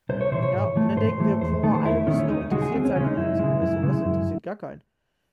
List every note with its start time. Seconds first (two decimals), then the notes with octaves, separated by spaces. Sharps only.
0.09 C2 C5
0.21 C#5
0.31 C3 E3 C5
0.42 C#5
0.54 G#2
0.76 E3 A3
0.97 G#2 C5
1.20 E3 A3
1.41 E2 C5
1.63 D#3 A3 A4
1.74 C5
1.85 E2 E4
2.07 D#3 A3 C#4
2.19 C#4
2.29 D#2 D#4
2.52 C#3 G#3 F#4
2.62 G#4
2.74 D#2 C4
2.85 C#4
2.95 C#3 C#4
3.00 G#3
3.06 D#4
3.17 F#2 E4
3.39 C#3 G#3
3.61 F#2 E4
3.83 C#3 G#3
4.05 F#2